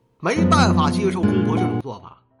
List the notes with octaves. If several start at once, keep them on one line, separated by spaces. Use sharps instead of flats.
F#2 F3 G#3 B3
A#2 G#3 D4 F4
F#5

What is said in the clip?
没办法接受公婆这种做法。